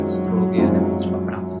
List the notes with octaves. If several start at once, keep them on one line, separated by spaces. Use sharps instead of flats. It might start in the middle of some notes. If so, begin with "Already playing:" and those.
Already playing: F#2 D#3 F#3 G#3 C4 F4
F#2 D#3 G#3 C4 F4